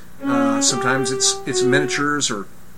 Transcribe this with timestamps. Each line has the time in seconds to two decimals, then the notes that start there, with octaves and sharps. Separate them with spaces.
0.20 C#4
0.71 G4
1.46 F#4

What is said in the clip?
Uh, sometimes it's it's miniatures or